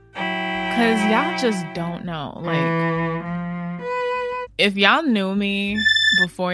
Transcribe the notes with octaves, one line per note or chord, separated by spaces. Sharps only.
F#3 E4 G5
E3
F3
B4
A6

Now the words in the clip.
Because y'all just don't know like if y'all knew me before